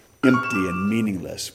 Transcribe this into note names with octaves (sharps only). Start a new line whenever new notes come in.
F6
C#6
E7
D6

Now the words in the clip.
empty and meaningless.